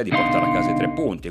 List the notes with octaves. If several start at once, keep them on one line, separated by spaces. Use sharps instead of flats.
B2 D3 D#4 D#5 F5 C6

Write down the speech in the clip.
e di portare a casa i tre punti.